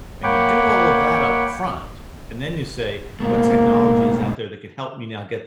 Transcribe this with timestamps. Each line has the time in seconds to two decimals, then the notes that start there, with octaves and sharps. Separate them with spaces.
0.23 A#3 C#5 F#5 G5 B5 D6
3.20 G#2 B2 A3 A#3